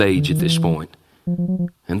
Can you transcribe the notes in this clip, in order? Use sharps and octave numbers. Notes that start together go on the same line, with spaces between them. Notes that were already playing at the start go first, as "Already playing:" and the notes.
D3
D#3
F3
E3
F3
F3
F#3
F3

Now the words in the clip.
age at this point. And